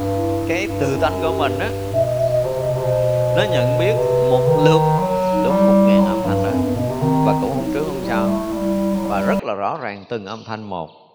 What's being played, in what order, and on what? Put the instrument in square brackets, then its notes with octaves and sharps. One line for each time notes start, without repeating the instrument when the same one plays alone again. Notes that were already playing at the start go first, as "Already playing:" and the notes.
Already playing: [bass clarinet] G2
[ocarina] E4
[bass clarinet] G2
[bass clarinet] F#2 [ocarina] E4
[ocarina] F#4
G4
[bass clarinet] G2
[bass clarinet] B2 [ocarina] E5
[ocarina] D#5
E5
D#5
[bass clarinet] C3 [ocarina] C5
[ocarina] D#5
[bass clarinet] B2
[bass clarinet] C3 [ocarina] C5
[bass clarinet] B2
B2
[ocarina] A4
[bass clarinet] C3 [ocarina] B4
[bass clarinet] D#3
F#3
[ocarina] D#4
[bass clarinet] G3 [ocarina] E4
[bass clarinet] F#3
G2
[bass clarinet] F#2 [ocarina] C4
[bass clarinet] G2 [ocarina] B3
[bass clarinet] B2 [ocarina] B3
[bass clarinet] C3 [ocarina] B3
[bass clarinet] D#3 [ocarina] C4
[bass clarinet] F#3 [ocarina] B3
[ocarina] E4
D#4
F#4
G4
[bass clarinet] G3 [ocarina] E4
[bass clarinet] A3
G3
F#3
G3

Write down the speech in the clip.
cái tự tánh của mình á, nó nhận biết một lượt đúng một ngàn âm thanh đó. Và cũng không trước không sau. Và rất là rõ ràng từng âm thanh một.